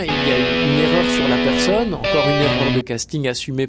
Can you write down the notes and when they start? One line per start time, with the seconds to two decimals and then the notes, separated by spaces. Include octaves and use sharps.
0.09 B3 G#4
2.05 G4 D5
2.42 B2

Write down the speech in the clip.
Il y a eu une erreur sur la personne, encore une erreur de casting assumée